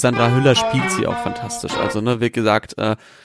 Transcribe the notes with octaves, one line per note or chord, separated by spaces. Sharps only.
G4 B4
A3
F#3 F#4
A#3
A2 C4 A#4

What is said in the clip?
Sandra Hüller spielt sie auch fantastisch. Also, ne, wie gesagt, äh,